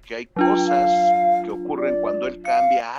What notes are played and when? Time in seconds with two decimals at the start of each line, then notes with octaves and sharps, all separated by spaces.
0.36 F#3 D4 F4 G5
0.67 F5
1.77 D5
2.45 F5 C#7